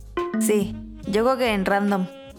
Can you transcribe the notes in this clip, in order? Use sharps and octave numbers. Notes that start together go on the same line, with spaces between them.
F4
A3